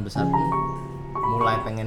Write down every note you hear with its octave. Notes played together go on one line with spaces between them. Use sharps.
C#3 F3 G#5
A#5
C#6
C#6
B5
C#6